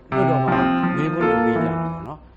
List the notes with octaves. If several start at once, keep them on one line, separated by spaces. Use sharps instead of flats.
C3
F3 C4
F3
A#3 F4 A4
E3